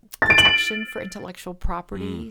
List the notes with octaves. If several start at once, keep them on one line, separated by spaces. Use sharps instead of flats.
A6
D7
F#7
D7